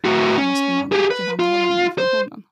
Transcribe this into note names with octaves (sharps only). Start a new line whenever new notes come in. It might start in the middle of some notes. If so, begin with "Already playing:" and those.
A2 F#4
C#4
G4 G#4
B4
F4
C5